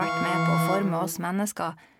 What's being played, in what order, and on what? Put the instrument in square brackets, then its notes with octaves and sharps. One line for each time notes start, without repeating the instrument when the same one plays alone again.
[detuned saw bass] E3 [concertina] F5 C#6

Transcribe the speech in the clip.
vært med på å forme oss mennesker